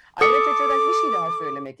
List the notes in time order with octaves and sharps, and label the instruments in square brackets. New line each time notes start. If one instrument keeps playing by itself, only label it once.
[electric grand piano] A4 C#7 [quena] D6 [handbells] D#6